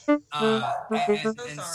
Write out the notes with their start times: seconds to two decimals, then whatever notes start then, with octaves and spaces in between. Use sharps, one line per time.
0.08 D4
0.41 A3
0.91 A3
1.08 G#3
1.24 A3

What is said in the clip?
Uh and and So and sorry.